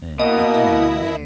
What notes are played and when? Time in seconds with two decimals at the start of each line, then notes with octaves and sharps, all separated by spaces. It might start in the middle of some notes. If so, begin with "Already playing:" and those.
0.20 B2 A#3 E4 D#5